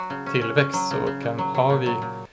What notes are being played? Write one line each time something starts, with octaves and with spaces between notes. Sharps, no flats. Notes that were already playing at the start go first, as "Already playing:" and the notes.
Already playing: F#3 F#4
C#3
C#4
C#4
C#4
F#3
C#3
C#3
A#2
F#3
F#3
A#2
F#3
A#2